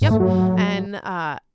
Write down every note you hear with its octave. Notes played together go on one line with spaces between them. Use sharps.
G#2
A3
F#3